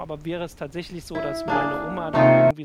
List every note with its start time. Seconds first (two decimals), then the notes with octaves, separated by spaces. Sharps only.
1.15 E4
1.48 A#3 D4 G#4
2.13 C3 A3 A#3 D#4 F4 E5